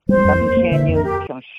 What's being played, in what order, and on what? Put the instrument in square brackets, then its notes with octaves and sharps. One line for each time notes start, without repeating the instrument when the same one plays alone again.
[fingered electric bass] G3 [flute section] C5
[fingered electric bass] F2
A#3
A#3
[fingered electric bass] D3 [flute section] E5
[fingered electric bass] F2 [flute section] A#4
[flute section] G4